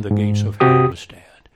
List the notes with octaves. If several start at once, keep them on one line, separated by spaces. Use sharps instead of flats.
G#2
C3 F#4 G4 D#6